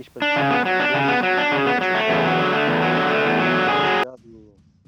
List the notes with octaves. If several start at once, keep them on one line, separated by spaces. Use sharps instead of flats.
D4
C#3
B3
F#3
D4
C#3
B3
F#3
D4
C#3
B3
F#3
A3
E2
F#3
D3
A3
E2
F#3
D3
A3
E2
F#3
D3
G#4
F#3